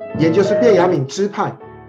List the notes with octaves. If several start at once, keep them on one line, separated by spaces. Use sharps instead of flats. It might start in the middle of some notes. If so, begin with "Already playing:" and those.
Already playing: E5
A#2 F3
D#5
C#3 F#3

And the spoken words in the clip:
也就是便雅悯支派。